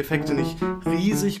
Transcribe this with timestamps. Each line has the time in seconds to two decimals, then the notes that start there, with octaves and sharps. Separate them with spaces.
0.12 D3
0.20 D#3
0.28 D3
0.37 E3
0.61 F#3
0.86 E3
1.11 D3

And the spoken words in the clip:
Effekte nicht riesig